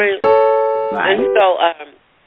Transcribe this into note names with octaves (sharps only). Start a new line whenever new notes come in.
A4 C#5
G4 B4